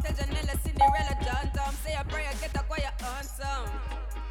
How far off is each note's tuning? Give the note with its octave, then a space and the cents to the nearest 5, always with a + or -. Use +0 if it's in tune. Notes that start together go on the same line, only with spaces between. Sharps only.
G#5 +0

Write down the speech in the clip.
Tell Janella, Cinderella, John Tom. Say a prayer, get a quiet answer.